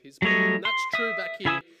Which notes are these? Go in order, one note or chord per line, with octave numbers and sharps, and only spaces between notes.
F#3 G3 A3 C#5 D#5
C6
E5 D#6
C#3 E4 G#5 D#6 E6